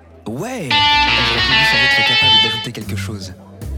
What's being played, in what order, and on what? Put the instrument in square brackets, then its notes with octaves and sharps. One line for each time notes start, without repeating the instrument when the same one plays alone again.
[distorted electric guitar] D4
A#2
F#4
A3
C#4
A4